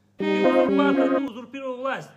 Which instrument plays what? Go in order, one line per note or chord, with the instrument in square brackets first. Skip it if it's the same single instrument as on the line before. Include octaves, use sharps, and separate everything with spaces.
[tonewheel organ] G3 [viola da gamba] D#4
[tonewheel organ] C4 F4 C5 D#5
[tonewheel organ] G3 [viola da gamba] C#4
[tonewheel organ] C4 F4 C5 D#5